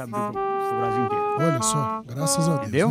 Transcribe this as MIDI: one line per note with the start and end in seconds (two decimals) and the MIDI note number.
0.13 0.28 56
0.35 1.08 67
1.10 1.35 68
1.39 1.55 64
1.59 1.97 57
2.20 2.63 61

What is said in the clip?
abriu pro, pro Brasil inteiro. Olha só, graças a Deus, Entendeu?